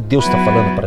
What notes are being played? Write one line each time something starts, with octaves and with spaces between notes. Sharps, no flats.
F#3 B3 E4 B4